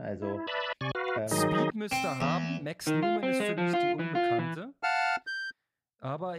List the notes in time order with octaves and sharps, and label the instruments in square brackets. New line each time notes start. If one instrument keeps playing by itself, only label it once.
[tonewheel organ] E4
B4 D5 E5 A5 B5
C3 D5 G#5 C#6
F#4 B4 F5
D#3 F#3 D#4 G#4 D#5
[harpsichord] C4
E2
[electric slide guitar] D#3
F4
C4
G#3
F3
F4
E3
F4
E3
[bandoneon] F5 F#5 A5 F6
G6